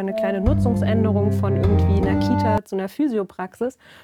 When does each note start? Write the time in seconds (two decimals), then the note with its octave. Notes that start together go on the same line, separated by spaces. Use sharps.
0.07 A3
0.46 G2
0.59 F3
0.74 D3
0.85 C3
1.11 C3
1.38 C3
1.63 F2 D#3
1.97 C4
2.03 G2 D4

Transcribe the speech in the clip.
eine kleine Nutzungsänderung von irgendwie einer Kita zu einer Physiopraxis.